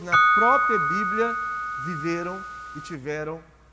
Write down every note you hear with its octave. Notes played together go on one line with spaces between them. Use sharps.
D#6 F#6 C#7